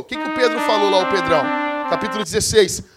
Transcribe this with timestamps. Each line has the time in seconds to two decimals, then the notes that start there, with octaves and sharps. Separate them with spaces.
0.15 D#4
0.57 D4
0.99 C4
1.42 D4
1.85 C4